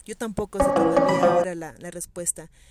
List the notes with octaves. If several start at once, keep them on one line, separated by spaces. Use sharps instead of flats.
C#4
E3
C#4
B5
F3